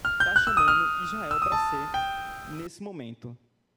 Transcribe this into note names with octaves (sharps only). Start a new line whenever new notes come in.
F6
G6
F#6
E6
D#6
F6
E6
D#6
A5
G5